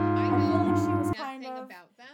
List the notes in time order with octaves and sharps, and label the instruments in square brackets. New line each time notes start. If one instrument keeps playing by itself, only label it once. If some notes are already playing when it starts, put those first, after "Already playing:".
Already playing: [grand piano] G#2 [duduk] F4
[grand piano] G2
G#2